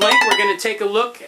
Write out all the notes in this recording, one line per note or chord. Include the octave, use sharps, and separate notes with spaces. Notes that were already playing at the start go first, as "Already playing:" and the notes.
D#5
B5
A5
B5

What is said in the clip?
link. We're going to take a look.